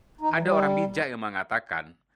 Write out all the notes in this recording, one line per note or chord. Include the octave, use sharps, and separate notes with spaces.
D#4
E3
G3